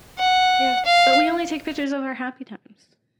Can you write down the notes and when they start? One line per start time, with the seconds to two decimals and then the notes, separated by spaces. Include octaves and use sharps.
0.19 F#5
0.85 F5